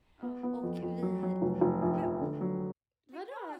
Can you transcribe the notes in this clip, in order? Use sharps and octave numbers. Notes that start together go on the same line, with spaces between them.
B3
B3
F2
F2
F#3
F#3
F1
F1
A#1
A#1
D3
F#3